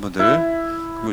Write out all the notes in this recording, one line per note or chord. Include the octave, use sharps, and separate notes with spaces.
E4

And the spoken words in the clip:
분들 그리고